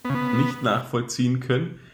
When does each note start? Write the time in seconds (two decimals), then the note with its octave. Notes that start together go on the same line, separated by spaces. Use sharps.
0.05 B3
0.10 C#3
0.15 B3